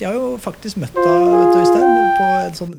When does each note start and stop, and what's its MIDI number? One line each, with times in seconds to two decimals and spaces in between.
0.96 2.19 65
0.96 1.18 72
1.32 1.75 68
1.81 2.48 79